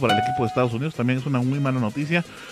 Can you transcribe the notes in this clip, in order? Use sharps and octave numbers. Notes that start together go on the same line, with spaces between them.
F#5